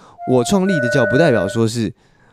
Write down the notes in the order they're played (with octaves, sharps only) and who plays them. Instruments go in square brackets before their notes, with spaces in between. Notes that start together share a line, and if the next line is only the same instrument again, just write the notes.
[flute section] F5
D5 D#5 F#6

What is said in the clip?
我创立的教不代表说是